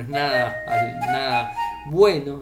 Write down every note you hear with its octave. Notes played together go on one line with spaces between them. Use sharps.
F5
D#5
F5
G#5
F#5
G#5
A#5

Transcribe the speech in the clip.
es nada, nada bueno,